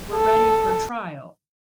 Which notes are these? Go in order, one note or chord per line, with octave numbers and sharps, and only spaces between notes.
A4